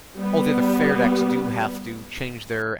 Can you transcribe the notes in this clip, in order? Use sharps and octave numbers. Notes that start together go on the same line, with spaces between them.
G3 B3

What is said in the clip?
all the other fair decks do have to change their